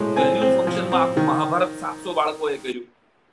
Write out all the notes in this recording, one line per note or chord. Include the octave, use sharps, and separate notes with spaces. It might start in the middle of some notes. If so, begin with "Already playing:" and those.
Already playing: A2 G#3
C4 G#5
C4
F3
C4
D#3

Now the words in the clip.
તો એન્યુઅલ ફંક્શનમાં આખું મહાભારત સાતસો બાળકોએ કર્યું.